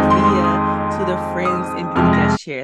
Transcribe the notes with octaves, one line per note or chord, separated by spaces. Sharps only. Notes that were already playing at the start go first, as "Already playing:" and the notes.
Already playing: F2 D#3 G#3 C4 D#4
C6
C6
D#6
D#6
D#6
F2 C3 F3 G#3 F6
A#6